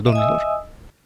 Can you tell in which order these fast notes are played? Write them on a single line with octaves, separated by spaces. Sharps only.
E5 D#5 D#6 G#5 E6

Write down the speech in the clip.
domnilor.